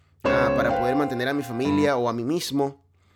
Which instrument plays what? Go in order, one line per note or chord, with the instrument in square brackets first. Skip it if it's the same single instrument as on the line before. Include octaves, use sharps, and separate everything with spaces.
[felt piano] C#2 B3 C5 C#5 C#6 E7
B4 C5 F5 G5
G2